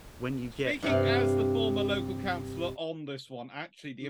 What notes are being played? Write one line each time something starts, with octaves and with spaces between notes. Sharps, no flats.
G2 C3 F5